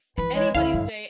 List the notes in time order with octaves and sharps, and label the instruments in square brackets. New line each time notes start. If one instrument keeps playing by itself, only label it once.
[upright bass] E3 [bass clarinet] B4
[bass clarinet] G#3 [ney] C#5
[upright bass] D2 [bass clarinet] D3 [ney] E4 [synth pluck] F5
[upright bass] G2